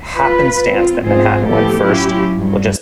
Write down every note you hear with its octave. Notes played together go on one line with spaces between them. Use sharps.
F4 B4
C4 F4
G#2 C4 F4 G#4 C5
A2 E3 F3 B3 G4 A4
F#3 C#4 E4 F4 G4
G2 F#3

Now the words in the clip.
happenstance that Manhattan went first will just